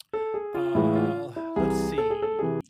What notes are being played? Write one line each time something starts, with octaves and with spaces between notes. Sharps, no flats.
A4
G#4
F4
A2 E3 G#3 E4
F4
E4
C2 C3 E3 G#4
A4
G#4
A4
C3 E3 G#4